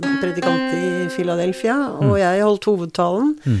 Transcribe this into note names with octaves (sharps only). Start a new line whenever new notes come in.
C#4
C4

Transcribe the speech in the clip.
predikant i Philadelphia. Mm. Og jeg holdt hovedtalen.